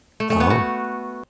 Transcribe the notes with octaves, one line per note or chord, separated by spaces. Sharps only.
A3
A3
B3
F#4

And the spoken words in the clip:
Oh.